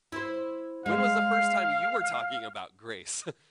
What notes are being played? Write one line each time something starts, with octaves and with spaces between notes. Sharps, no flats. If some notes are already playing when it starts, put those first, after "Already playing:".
E4 C5
G#3 F5